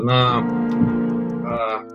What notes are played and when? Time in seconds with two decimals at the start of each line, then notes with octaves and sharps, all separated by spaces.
0.23 B2 D3 F3 G#3 A#3